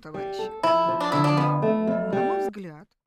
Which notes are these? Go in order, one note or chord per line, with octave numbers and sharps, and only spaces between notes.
G3
A4
F3 E4
F3
D4
D3 E4
D4
F2 B3
A3
F2
G3